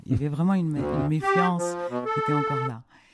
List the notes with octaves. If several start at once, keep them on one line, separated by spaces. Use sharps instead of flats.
D2
G4
F3
B2
A4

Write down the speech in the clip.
Il y avait vraiment une, une méfiance qui était encore là.